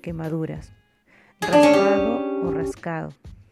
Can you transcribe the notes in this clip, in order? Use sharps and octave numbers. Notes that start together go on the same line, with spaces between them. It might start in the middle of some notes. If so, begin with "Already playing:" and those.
G#4
D4
C#4
G4